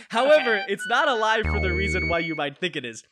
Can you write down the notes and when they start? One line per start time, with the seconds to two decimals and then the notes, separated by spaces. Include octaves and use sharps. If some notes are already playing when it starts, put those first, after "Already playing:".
0.14 G5
0.79 F#6
1.44 D#2 C#7